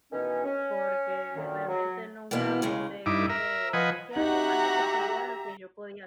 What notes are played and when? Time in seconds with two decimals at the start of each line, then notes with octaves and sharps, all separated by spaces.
0.12 B2 D#3 E3 C#4
0.45 C#4
1.37 F#2 A#2 D3 D#3
1.68 F#3
2.31 B2 E3 G#3 A#3 B3
2.62 D#2 C#3 G#3
3.06 G2 D#4 E4 D6
3.30 A#4 E5
3.73 F3 B4 D#5 F#5 G#5
4.16 D#4 F#4 G4 E5 F#5 A#5